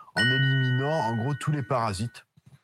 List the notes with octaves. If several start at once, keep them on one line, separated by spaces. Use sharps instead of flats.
F#6 A#6 F#7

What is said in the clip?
en éliminant en gros tous les parasites